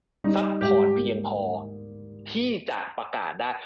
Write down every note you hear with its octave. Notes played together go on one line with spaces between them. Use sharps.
G3 D#4
G#2 G4
A#3